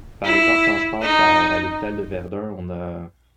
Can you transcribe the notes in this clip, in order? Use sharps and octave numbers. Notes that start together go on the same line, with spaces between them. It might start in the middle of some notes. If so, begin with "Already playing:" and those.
E4
D#4